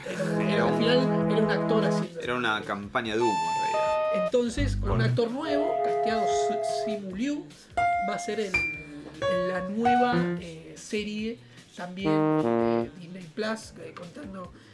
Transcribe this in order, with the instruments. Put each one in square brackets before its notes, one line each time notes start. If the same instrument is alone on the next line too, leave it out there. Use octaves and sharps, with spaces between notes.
[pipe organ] E3 G#3
[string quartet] A5
[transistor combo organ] D#5
[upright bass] G1
B2
[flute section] G#4 E5 F5
[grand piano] F5
D7
C#5
F#5
F3
[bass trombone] D#3
A#2